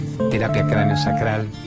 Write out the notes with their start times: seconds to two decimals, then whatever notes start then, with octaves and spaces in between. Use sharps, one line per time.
0.20 A3 C5
0.49 D3 E5
0.77 D3 F5
0.91 G#5
1.06 A3 F5